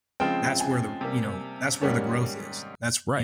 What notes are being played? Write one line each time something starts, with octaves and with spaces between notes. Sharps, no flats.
C#3 F3 G#3 C4 G5
G#5
C3 G3 A#3
G#2 D#3 G3 A#3 C#4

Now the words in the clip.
that's where the you know that's where the growth is. That's right.